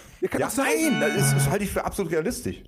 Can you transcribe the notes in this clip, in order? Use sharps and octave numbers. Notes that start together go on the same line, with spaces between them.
A3 F#5
C#3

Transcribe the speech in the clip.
ja, kann ja, sein. Das ist, ist halte ich für absolut realistisch.